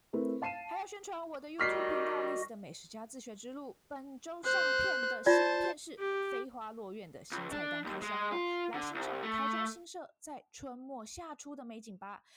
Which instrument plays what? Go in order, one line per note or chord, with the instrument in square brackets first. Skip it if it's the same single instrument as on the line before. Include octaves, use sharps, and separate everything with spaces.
[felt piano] A3 C4 E4 A#4 B4
F5 A5 C7 D#7 E7
[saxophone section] D#3 G3 [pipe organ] F#4 D#5 [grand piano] F6 B6 C7
[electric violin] C5 F#6
[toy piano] F4 D5 [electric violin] C5 A5
[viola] G4
[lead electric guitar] C#2
D4
D#2
G#3
F4
D3
C2
A3